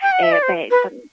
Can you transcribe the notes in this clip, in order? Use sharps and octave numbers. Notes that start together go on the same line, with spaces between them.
G5
F#5
E5
D5
C5
B4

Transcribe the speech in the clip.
Eh, beh,